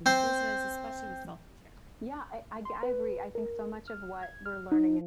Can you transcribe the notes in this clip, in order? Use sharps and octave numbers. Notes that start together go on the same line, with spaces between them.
C4 C5
C6
B4
A#4
F6
G#6
F6
D#4